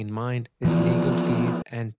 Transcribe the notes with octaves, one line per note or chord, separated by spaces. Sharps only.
E3 F3 B3